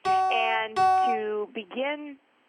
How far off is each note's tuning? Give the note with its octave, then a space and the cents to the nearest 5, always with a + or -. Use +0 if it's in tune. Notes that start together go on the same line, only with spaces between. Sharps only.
F#4 +30
F#4 +25